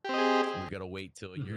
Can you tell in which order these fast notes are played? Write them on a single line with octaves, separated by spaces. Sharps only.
G4 C4 D#5 G#4